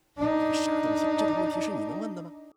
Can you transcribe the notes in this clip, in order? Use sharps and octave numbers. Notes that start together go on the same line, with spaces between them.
D4 D#4